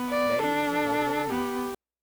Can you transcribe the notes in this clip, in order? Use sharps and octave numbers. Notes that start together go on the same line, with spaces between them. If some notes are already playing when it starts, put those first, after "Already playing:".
Already playing: B3
D5
D4 A4
A4
B3 G4